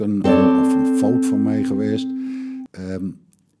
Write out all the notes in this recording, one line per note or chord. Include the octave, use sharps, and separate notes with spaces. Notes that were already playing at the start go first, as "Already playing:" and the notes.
C4 A4 C#5 D5